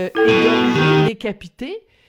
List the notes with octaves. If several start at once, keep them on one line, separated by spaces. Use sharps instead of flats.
E4 A4 G5
B2
D#3 G4